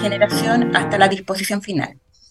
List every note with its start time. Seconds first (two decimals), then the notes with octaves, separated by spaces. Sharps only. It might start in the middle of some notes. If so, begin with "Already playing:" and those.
Already playing: A#2 F3
0.31 D#3 F3 A#3 C#4 F4
0.79 A#2 D#3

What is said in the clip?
generación hasta la disposición final.